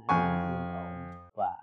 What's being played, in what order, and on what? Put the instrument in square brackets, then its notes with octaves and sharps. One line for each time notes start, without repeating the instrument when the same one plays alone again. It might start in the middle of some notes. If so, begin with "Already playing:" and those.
[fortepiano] F2 G#5 C#6